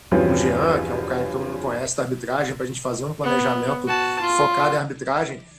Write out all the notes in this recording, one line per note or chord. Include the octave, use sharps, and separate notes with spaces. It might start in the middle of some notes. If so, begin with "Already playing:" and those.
E2 G2 F3 F#3 C4 C#4
B3
F#4 A5
F4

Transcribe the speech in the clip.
o Jean, que é um cara que todo mundo conhece da arbitragem, para a gente fazer um planejamento focado em arbitragem.